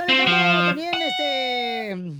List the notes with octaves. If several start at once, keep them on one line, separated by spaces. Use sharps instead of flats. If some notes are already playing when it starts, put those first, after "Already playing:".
C4
F3
F#5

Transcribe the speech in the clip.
ha llegado también, este,